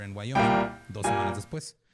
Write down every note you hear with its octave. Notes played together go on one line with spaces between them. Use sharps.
C2 A#2 G3 A#3 G5
A#2 G3 A#3 G#5